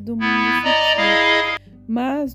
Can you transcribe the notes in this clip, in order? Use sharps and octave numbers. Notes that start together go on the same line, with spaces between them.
B3 E4
D5 D#5 A#5
E4 G#4 D#5 F5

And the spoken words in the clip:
do mundo sutil. Mas